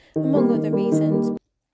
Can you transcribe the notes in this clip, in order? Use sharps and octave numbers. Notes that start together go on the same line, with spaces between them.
D#3
G3 A#3
D#3
G3 A#3
D#3
G3 A#3